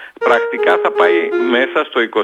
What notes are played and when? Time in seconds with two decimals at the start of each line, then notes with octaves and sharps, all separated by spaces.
0.22 A#4
0.58 G#4
0.95 G#4
1.32 F4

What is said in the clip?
πρακτικά θα πάει μέσα στο